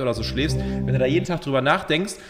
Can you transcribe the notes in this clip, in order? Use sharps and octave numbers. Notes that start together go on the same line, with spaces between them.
C2
C3 G3
C2